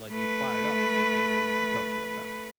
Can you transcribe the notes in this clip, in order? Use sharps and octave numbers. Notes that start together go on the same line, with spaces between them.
A3 B4